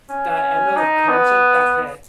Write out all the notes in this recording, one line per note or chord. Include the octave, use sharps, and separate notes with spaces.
C#4
D#4
B3